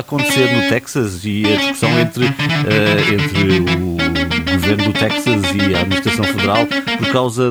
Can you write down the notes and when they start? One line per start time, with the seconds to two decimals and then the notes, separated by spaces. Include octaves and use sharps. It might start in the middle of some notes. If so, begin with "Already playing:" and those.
0.19 D4
0.30 C#4
1.44 D4
1.58 C#4
1.83 D3
1.91 E3
2.22 C#3
2.39 D3
2.49 E3
2.55 D3
2.71 D3
2.86 E3
2.98 D3
3.03 E3
3.19 D3
3.35 E3
3.50 F3
3.67 E3
3.99 C#4
4.16 C#4
4.31 A#3
4.47 C#4
4.63 D4
4.79 D4
4.95 C#4
5.11 D4
5.27 D4
5.44 C#4
5.59 C#4
5.75 A#3
5.91 C#4
6.07 A#3
6.23 C#4
6.39 A#3
6.55 D4
6.71 C#4
6.87 A#3
7.04 C#4